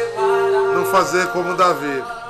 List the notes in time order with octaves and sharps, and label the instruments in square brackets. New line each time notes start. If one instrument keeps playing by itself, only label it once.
[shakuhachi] G4